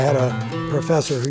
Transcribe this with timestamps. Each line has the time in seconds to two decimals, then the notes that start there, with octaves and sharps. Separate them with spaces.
0.08 B2
0.19 B2
0.30 A2
0.41 A#2
0.52 E3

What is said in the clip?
had a professor who